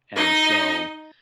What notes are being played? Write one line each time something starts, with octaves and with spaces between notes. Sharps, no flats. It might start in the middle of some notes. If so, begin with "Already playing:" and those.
D#4 D#5